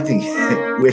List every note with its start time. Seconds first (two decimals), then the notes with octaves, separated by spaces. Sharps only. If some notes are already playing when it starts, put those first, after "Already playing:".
Already playing: D#4
0.34 A#3 C#4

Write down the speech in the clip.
think we're